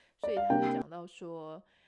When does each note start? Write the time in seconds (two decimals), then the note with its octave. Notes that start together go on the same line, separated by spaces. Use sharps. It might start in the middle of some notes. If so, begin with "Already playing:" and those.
0.23 D5
0.37 F5
0.50 C3 A#3 D4 G5